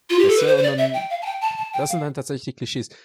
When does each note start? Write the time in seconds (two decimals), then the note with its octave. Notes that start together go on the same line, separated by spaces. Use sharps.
0.10 F4
0.19 G4
0.29 A4
0.38 B4
0.47 C5
0.57 C5
0.63 D5
0.78 E5
0.94 G5
1.10 F5
1.22 A5
1.26 G5
1.42 A5
1.58 A5
1.73 G5
1.89 F5